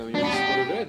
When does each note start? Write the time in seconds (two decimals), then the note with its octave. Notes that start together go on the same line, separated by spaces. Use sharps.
0.15 D4
0.24 B3
0.33 G4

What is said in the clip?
но у нее до сих пор игр. играет,